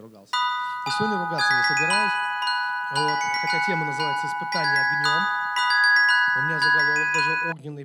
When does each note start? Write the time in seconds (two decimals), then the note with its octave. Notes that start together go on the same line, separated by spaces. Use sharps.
0.33 B5 D#6 F#6 B6
0.86 G#5 D#6 F#6
1.38 G#5 D#6 F#6 G#6
1.51 B6
1.64 B6
1.77 D#7
1.90 B5 F#6 F#7
2.42 B5 F#6
2.95 G#5 B5 F#6 F#7
3.08 B6
3.21 C#7
3.34 B6
3.47 G#5 B5 F#6 C#7
4.00 G#5 B5 F#6
4.52 G#5 B5 F#6 B6
4.64 G#6
4.76 B6
5.04 B5 D#6 F#6
5.56 B5 D#6 F#6 B6
5.70 G#6
5.84 G#6
5.96 B6
6.09 B5 F#6
6.62 B5 F#6 G#6
6.79 B6
6.96 D#7
7.14 B5 F#6 D#7